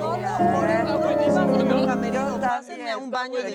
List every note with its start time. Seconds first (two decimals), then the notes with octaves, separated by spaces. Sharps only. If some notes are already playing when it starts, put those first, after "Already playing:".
Already playing: B2 G#3
0.38 G2 D#3 F#3 A3 F4 F5
0.61 E4 E5
0.82 D#4 D#5
1.04 D4 D5
1.15 D5
1.26 G#2 F3 G#3 C#4 C#5
1.48 C4 C5
1.69 C4 C5